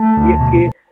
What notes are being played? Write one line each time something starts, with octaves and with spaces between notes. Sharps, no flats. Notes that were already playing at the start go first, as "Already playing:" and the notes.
Already playing: A3 A5
D2
B2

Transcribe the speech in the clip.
y es que